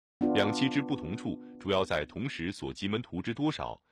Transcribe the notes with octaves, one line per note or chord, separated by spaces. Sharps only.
B3 D4 F4